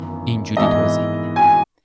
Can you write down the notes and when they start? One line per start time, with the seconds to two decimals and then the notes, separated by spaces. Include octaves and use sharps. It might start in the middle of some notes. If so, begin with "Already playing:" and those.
Already playing: G#1 F#2 E3 B3
0.57 G#2 E3 B3 E4 D#5
1.36 G#5